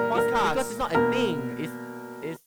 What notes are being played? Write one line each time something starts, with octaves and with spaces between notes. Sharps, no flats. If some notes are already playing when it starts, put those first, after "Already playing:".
Already playing: A#2 G3 A#4
A#4
B2 A#3 A#4